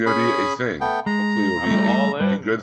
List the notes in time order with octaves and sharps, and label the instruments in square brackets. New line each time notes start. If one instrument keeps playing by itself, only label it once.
[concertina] C#4 G#4 B5
A3 B3 G5
[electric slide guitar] G#3 [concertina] A#5
[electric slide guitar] G3 A3
G3 B4